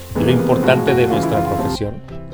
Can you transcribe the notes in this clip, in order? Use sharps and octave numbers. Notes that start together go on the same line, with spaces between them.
C3 E3 G#3 B3
A#3
B3
C4
A2 F3 G#3 F#4
F#4
C#3 E3 G#3 F4
E4
F4
F4
C3 F3